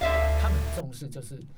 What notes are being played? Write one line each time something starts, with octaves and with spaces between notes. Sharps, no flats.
D2 D3 E5 F5